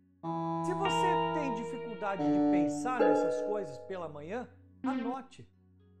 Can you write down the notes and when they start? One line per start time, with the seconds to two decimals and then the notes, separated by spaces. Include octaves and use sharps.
0.24 E3
0.85 A#4
2.19 D3
2.99 D4 A4 B4 C5 D#5
4.84 C4